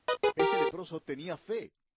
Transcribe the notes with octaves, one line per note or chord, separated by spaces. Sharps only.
B4 D#5
G#4 B4
G4 A#4